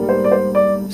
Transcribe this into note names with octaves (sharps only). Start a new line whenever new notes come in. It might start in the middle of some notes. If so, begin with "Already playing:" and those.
Already playing: G#2 G3 A#3
C5
D5
C5
D5